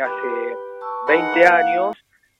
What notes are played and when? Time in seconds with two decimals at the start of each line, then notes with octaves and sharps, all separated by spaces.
0.04 G4 B4 G5
0.81 A5 C#6 E6
1.07 G#3 D#4 A#4 B4 F#5
1.32 A#3 E4 F5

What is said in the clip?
hace 20 años,